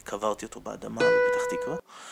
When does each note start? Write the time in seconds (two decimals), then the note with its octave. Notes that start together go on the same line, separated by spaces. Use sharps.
1.00 B4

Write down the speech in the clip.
קברתי אותו באדמה בפתח תקווה,